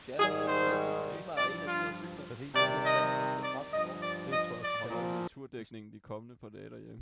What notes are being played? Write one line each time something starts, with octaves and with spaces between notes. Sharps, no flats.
G#2 D#3 G3 G#4
C5
G2 F3 D5
F4
C3 D#3 G3 D5
D#5
D5
G2 F3 D#5
D5
D#5
D5
A#2 F3